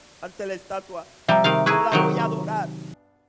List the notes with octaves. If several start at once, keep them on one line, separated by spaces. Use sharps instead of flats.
C3 F3 G3 E5 A#5
C3 D#3 F5
E4 G#4 B4 A#5 C#6
C3 D#3 F#3